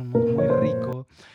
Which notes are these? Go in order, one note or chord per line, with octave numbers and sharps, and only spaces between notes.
A#2 A#4
F3 C#5
C5
A#2